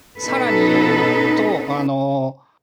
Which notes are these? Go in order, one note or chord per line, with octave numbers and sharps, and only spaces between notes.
B2 B3 C#4 D#4 A4 B4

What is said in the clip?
さらに言うと、あの、